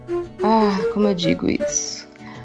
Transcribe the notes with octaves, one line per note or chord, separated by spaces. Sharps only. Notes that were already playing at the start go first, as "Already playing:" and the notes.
F4
F#4
G#4
A4
A#4
C5
C#5
D5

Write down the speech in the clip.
Ah, como eu digo isso?